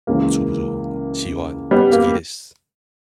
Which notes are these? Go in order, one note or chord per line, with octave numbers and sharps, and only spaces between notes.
C#2 C#3 E3 A#3
G3 B3
A#3